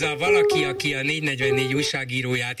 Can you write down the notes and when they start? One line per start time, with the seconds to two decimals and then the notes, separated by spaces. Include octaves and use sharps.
0.01 A4
0.26 G#4
0.51 F#4
0.76 G4
1.41 G#4
1.50 G4
1.75 A4